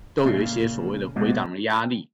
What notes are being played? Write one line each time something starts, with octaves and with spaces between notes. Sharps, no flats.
A#2 C#3
G#2 B2